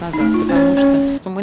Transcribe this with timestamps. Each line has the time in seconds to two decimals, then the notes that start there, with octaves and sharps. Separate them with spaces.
0.13 D#4
0.20 A3
0.34 F4
0.49 C#4 C5
0.55 C#5
0.77 C#4 C#5